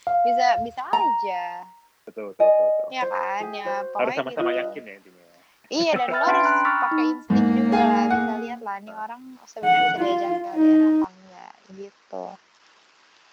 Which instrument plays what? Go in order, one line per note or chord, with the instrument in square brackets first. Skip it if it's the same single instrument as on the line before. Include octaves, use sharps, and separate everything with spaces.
[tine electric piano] F5
[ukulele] A#5
D5 D#5 G#5
C5
G4 G#4
F#4 C5
F4 B4 D#5
[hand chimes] G5 E6
B4 E5 G5 B5 F6 A6
C#4 D4 A5 C6 B6 D7
G5 A#5 B5 F#6
B5 C#6 E6 F6 A6 B6
D#4
[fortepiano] G#2 [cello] A#3
[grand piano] G#4 F5 G#5
[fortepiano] F#5
[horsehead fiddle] F#5
F4
D#4